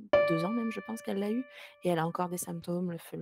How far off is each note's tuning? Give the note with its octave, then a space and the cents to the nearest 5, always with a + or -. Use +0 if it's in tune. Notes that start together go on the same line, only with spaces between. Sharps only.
D5 -15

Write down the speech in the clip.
2 ans même, je pense qu'elle l'a eu. Et elle a encore des symptômes, le